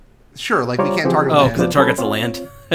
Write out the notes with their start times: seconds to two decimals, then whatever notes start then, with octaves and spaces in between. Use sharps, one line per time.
0.79 G3 F4 C5 C#5 A#5 D6
1.04 C#3 E3 F3 C4 G4 G#4
1.58 F2 C3 F3 B3 D5
1.77 F#3 C#4 A4 B5
1.98 C4 F4 C#5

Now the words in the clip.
Sure, like, we can't target Oh, because it targets a land.